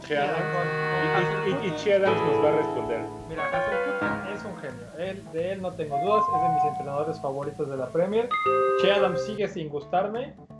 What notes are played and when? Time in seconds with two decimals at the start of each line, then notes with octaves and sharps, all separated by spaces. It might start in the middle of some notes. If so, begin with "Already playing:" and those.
0.22 D#3 F#4
2.05 A2 D3 E3 E4 G#4 A4
3.38 C#5
3.52 F4 C#5 G5
3.72 B4 F5
4.01 C#2 G#2 A#4
5.92 F5
6.10 C6
6.32 F#5
8.31 D#6 C7
8.46 G4 C5 D#6